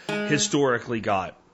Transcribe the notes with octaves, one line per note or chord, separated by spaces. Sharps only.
G#3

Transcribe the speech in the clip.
historically got.